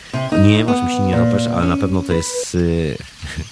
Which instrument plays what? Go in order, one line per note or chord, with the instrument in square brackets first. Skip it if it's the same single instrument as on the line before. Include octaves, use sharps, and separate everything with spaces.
[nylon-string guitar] C3
D#4
B3
A#2
C#4
B4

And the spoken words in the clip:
nie wiem o czym śni nietoperz, ale na pewno to jest yy,